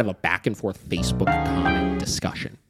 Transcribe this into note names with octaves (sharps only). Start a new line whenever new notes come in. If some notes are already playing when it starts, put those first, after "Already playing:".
B1 D5
D2 D#3 F#3 C#4 G#4 F5 F#5 A5
E4 G4 G5